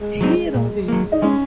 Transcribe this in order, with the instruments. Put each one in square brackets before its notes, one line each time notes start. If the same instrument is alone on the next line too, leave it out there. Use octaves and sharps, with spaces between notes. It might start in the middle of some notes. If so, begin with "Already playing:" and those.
Already playing: [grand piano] G#3
[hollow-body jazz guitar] F#3 C4 D#4
A#2
F#3 A#3
[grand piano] D#4
[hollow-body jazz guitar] G#3 [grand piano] C#4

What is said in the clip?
Riram dele.